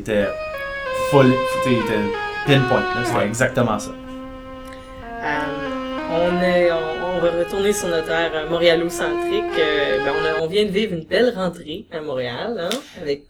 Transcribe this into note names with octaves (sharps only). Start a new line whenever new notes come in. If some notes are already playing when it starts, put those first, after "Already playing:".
D#5
C#5
C5
A#4
G#4
F#4
D#4
C4
C4
A#3
C#4
C4
D#4
F4
F#4
G#4
F#4
F4
G#4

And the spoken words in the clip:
était full, tu sais, il était pinpoint, là. C'était Ouais. exactement ça. Euh, on est, on, on va retourner sur notre ère euh, montréalocentrique. Euh, ben on, a- on vient de vivre une belle rentrée à Montréal, hein, avec